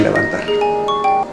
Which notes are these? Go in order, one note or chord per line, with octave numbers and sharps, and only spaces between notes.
A#6
G#4
G#5
C#6
G5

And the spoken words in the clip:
levantar.